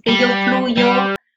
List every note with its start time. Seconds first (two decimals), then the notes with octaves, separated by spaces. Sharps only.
0.09 G3
0.78 G3